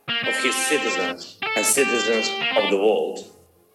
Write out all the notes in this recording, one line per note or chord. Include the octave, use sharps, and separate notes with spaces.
A#3
C4
G4
A4
G4
A#3
C4
D4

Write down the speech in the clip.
of his citizens and citizens of the world,